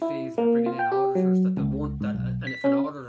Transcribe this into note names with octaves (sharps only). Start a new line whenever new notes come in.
E4
A#3
F4
G5
G4
F#3
C#2
G#2
B1
B6
C#4